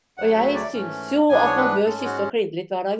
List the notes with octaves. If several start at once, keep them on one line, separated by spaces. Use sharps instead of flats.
D2 C#3 F#3 A3 F#5
E5
D5
G#2 E3 A3 C#4
G#2 E3 B3 D4 G#5
C#5
B4
G#2 G#3 C#4 A4
F#4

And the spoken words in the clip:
Og jeg syns jo at man bør kysse og kline litt hver dag.